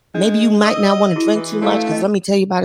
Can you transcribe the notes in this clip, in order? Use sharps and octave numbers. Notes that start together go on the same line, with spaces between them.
G#3 D4
D#5 E6
E4 F#4 G#4
E3
A3 F#4 D5 F5
C#4 D#5